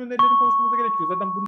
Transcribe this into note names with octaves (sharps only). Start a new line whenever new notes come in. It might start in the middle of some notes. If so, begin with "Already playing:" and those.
C#6